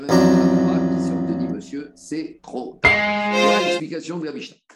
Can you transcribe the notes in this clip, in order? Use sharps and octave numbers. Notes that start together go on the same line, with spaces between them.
A1 F2 F#3 D4 A#5
G#3 C7
F4 C5